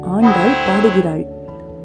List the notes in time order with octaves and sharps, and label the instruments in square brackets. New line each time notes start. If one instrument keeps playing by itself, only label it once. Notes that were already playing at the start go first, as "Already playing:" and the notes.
[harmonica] F#3 E4 [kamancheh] C5 G5 [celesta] F#5 B5 D#6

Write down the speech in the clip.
ஆண்டாள் பாடுகிறாள்.